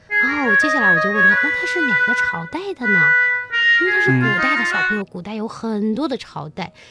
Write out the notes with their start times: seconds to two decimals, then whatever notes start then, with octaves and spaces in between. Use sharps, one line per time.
0.11 G#4
0.28 A#4
0.45 C#5
0.62 D#5
0.79 C#5
0.96 D#5
1.14 C#5
1.30 B4
2.84 B4
3.53 A#4
3.87 G#4
4.21 F4
4.38 D#4
4.55 F4
4.72 F#4